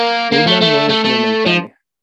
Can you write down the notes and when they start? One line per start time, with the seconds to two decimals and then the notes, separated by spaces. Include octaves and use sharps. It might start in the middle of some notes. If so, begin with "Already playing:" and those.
Already playing: A#3
0.32 A#3
0.47 A3
0.61 A3
0.89 A3
1.04 A3
1.46 F3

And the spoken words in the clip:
Una no es momentánea,